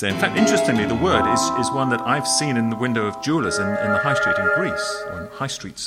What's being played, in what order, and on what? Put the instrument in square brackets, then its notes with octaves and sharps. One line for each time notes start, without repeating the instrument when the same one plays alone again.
[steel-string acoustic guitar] A2 E3 G3 C4
C#4 D#4 G#4 E5 F5
E2 C#4
[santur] C4 E4 A5
[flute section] G#4 D5 D#5 F6